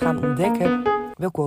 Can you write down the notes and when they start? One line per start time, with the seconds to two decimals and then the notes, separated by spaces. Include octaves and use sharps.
0.02 B3
0.23 B3
0.44 A#3
0.65 B3
0.86 G#4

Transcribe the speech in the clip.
gaan ontdekken welke